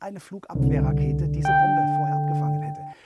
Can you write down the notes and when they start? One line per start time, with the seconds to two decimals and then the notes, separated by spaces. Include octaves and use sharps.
0.55 C2 D3
1.45 G5